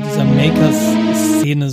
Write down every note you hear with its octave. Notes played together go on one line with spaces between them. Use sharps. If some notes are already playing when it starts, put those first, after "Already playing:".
Already playing: G#3
E2 E3 B3
D#4
A2 A3 E4
D#4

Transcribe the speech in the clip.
dieser Makers-Szene